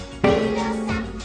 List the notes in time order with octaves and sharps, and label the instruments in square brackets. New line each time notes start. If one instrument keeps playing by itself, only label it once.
[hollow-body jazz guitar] A3 C4 G4 G#4 D5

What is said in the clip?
chi lo sa,